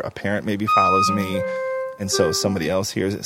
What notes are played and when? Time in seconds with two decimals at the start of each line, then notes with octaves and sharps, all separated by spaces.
0.68 D#6
1.06 F#3
1.33 C5
2.13 G4
2.42 B3